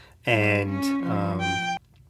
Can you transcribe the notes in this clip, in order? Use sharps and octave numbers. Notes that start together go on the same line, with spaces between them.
G3
C#4
F3
G5